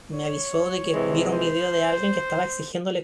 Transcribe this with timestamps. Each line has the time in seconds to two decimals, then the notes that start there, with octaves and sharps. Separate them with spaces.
0.12 C#5
0.92 C3 E3 G#3
1.32 C5